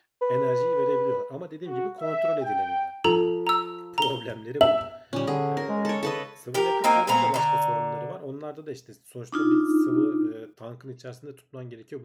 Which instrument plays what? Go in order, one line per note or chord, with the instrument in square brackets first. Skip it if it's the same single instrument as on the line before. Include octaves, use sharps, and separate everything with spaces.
[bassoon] B4
[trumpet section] F#4
E5
G5
[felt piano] F3 [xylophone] A4 A#5
[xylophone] A#5 E6
A#5 G7
[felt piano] E5 [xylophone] F#7
[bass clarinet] A#2 [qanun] G3 C#4
[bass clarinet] D3 [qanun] G#4
[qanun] A#4
[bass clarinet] G#3
[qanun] A4 C#5
[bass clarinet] C#3 [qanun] A4 B4 D#5
[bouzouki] G4 A#4
A#3 C4 D#4 A#4
A#2 B3 C4 A#5
D3 A#5
[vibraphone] D4 D#4 F4